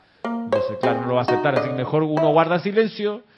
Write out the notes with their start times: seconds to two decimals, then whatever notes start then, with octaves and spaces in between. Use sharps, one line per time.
0.24 A#3
0.52 C5 C#5
0.83 C4 G#4
1.28 D#4 F#4
1.56 D3 D#5
2.17 E4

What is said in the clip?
Entonces, claro, no lo va a aceptar. Así que mejor uno guarda silencio